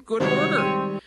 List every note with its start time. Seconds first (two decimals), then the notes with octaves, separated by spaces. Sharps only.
0.20 C3 D#3 G3 G#3 F#4 C5 C#5
0.58 C4 G4 D#7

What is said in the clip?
good order.